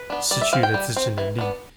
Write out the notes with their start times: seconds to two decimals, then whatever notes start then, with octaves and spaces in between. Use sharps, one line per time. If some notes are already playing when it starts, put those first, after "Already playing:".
Already playing: B4
0.10 B3 D4
0.31 G3 D5
0.41 E5
0.53 C4 F5
0.63 G5
0.74 G3
0.96 C4
1.18 E3
1.38 B3 D4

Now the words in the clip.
失去了自制能力，